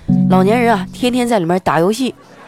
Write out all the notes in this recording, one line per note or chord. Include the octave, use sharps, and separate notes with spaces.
C#3 F#3 B3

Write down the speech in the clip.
老年人啊天天在里面打游戏、